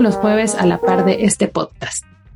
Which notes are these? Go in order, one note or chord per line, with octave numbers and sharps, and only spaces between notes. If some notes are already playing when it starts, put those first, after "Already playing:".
Already playing: A#4
G3
G#3
C4 A#4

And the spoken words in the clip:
los jueves a la par de este podcast.